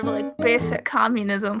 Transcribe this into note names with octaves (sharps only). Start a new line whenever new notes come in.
C#4 B4 D5
D#4 D5 E5
E2 E3 A4